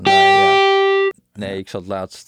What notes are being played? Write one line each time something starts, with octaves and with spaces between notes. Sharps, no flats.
G4